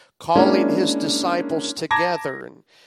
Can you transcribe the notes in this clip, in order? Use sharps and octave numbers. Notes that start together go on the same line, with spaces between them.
G#3 A#3 C#4 D4 E4
A5 A#5 D6 G#6 A#6